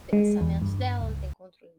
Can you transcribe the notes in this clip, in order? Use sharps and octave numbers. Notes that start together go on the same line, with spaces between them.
G#3
E2
G2
C#2